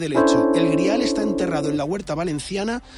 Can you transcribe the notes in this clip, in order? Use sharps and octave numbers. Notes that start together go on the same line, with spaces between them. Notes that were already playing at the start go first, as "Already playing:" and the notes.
C#4 D4 E4 A4 C5 C#5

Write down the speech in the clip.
del hecho. El grial está enterrado en la huerta valenciana